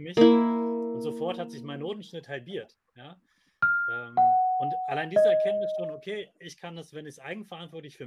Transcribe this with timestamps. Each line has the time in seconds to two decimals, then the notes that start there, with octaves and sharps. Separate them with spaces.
0.17 A#3 E4
3.62 F6
4.17 F#5
5.16 D#5